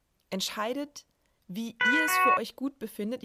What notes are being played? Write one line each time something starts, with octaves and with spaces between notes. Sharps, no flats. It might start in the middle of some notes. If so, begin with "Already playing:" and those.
B4
F#4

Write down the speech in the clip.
Entscheidet, wie ihr es für euch gut befindet.